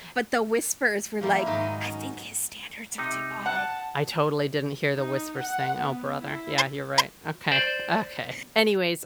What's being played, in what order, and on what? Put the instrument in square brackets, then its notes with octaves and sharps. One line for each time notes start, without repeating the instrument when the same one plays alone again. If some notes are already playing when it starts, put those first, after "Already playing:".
[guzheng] F3 A#3 E4
G#2 D#3 F#3 D#4 E5 A5
D#5
C#4
[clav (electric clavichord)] C3 D#4
[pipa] F#5 [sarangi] A5
[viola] D#4
F#5
B3
E4
[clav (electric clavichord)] C5 D5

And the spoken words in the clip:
But the whispers were like, I think his standards are too high. I totally didn't hear the whispers thing. Oh, brother. Yeah, you're right. Okay. Okay. Anyways,